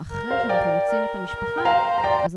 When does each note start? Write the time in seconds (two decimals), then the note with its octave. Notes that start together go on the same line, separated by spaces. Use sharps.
0.11 A#4
0.30 C5 F5
0.49 D5 G5
0.88 A#4
1.27 A#4
1.58 G5
1.65 C5 F5 A#5
1.98 A#5
2.04 D5 G5